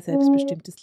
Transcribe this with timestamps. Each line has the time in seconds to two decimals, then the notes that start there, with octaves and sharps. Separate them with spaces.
0.10 C#4